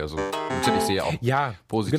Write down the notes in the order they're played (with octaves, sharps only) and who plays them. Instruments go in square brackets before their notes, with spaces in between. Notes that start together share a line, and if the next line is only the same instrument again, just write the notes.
[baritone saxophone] G2 [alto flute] G4
[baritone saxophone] D#3 [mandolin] G#4 E5
[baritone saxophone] C3
[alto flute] A3 [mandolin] G#5 B5 E6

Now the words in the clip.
Also wie gesagt, ich sehe auch ja, positiv.